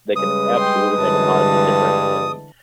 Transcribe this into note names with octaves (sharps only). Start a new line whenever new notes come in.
C#3 G3 G#3 B4 D#6
G5 C6
F#2 D3 E3 A5
G2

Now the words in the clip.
They can absolutely make a positive difference in